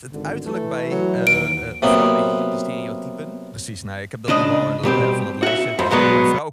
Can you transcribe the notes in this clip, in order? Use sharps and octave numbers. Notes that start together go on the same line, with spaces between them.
G#1 D3
E3 A3
F#3
D#2 D7
C3 F#3 A#3 B3
C#2 D4 D#5
B2 G3 C4 G4
F#4 E5
F2 G#2 C5
B1 F#3 G#3 B3 D5